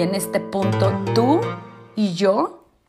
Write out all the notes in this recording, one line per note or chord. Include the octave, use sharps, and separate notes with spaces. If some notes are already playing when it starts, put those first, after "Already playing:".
Already playing: A2
A2
A2
G2
A#2
F3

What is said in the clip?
en este punto tú y yo